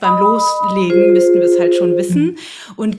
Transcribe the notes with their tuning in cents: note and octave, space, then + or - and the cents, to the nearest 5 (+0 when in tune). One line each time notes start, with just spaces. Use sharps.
D#5 -20 B5 +0 D#6 +20
F4 +15 G#4 +0 C5 +0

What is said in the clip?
beim Loslegen müssten wir es halt schon wissen. Mhm. Und